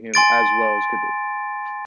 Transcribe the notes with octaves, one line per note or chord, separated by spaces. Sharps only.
G#5 C6 A6 D7